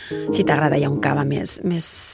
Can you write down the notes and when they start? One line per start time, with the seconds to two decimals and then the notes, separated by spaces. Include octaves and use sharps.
0.10 D#3 G#4
0.27 G#2 A#4
0.44 D#3 A#4
0.62 D#3
0.80 G#2
0.96 G#2
1.13 G#2